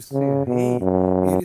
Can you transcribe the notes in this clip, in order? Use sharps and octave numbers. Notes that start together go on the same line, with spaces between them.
C#3
B2
F#2